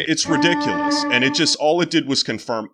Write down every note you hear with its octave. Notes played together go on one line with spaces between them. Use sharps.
D4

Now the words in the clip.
It, it's ridiculous. And it just, all it did was confirm.